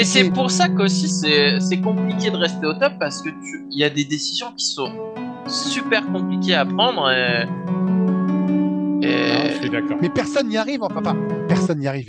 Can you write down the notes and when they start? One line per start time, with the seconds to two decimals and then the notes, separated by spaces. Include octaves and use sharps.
0.02 F#3
0.22 E3
0.32 F#3
0.62 E3
1.23 F#3
1.83 A3
1.97 B3
2.11 A3
2.44 B3
3.04 C#4
4.85 A3
5.16 B3
5.45 C#4
5.65 C#4
5.85 B3
6.07 F#3
6.66 F#3
7.27 E3
7.47 E3
7.67 F#3
7.87 A3
8.08 C#4
8.28 D4
8.48 D4
9.08 C#4
9.28 D4
9.42 D4
9.49 C#4
9.68 C#4
9.88 D4
9.98 C#4
10.89 G#3
11.10 E3
11.29 E3
11.49 F#3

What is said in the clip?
mais pour ça qu'aussi c'est, c'est compliqué de rester au top parce que tu, il y a des décisions qui sont super compliquées à prendre et, et- Non, je suis d'accord. Mais personne n'y arrive. Enfin, enfin, personne n'y arrive.